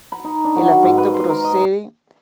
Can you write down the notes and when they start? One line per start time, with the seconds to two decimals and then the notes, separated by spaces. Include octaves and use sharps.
0.12 B5
0.24 D#4
0.44 D4
0.56 F#3
0.70 D#3
0.83 G#2
0.98 B4
1.14 C6
1.29 A#4
1.44 D#5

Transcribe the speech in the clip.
El afecto procede